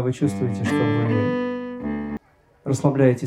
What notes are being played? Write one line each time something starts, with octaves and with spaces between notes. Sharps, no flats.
G2
D3
B3
D2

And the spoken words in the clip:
вы чувствуете, что вы расслабляете